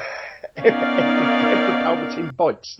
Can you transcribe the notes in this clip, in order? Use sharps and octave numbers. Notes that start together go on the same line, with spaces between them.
B3 C#4 D#4 A#4 D5 F5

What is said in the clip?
Emperor, Emperor Palpatine bites.